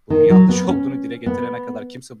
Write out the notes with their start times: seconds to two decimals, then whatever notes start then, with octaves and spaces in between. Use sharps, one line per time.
0.10 D#3
0.30 F#3
0.49 B3
0.68 C#4
1.26 B3